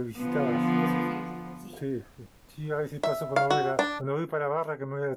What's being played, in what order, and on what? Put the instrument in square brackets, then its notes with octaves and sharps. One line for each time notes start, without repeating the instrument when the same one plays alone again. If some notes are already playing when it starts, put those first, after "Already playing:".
[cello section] D3 F3 B3
[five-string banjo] E5
F5
F#4
D4